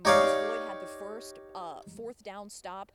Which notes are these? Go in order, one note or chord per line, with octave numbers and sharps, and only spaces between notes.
D#4 G4 C#5 D5 F5